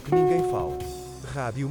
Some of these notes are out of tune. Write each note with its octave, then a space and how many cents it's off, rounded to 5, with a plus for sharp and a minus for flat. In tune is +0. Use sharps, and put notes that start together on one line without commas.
F#4 -25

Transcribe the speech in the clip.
que ninguém fala. Rádio